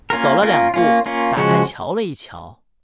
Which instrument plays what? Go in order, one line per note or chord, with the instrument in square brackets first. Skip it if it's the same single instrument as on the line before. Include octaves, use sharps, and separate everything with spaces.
[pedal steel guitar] A#3 C#4 F4 A#4
A#3 C#4 F4 A#4
A#3 C#4 F4
A#3 C#4 F4
C#3 F3 G#3 C#4 F#4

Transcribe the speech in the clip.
走了两步，打开瞧了一瞧，